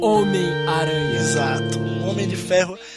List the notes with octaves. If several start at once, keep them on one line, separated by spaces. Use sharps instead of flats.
D3 A#4 G5
A2 F3